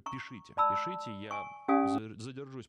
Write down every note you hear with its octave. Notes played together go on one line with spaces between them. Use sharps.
A#5 C#6
D5 A5 B5 E6
G#5 C#6
C#4 G4 D5 F5 G#5 D#6